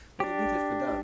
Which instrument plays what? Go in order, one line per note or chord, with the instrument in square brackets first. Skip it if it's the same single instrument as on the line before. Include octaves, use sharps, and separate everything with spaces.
[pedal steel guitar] D4 G4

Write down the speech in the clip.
Wat het niet heeft gedaan.